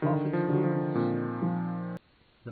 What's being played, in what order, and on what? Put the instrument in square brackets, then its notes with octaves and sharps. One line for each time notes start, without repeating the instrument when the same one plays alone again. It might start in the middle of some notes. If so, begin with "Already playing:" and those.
[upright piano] D3 [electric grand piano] D#3
[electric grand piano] F3
[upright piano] D3
[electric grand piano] F3
[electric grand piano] A#2 [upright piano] C4
[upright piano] F3